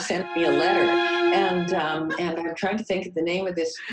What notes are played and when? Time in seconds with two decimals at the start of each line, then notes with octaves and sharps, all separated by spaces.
0.20 F4 G#5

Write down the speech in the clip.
sent me a letter, and um, and I'm trying to think of the name of this